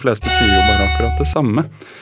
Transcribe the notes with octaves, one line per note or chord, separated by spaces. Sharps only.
D2 F#4 F#5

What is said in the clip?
fleste sier jo bare akkurat det samme.